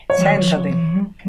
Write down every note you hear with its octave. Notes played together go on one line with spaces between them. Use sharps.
C#5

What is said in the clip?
Сайн талыг.